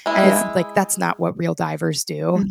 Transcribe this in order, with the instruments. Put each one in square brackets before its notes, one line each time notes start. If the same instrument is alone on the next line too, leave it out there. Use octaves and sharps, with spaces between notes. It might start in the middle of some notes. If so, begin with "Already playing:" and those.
[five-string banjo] G#3 E4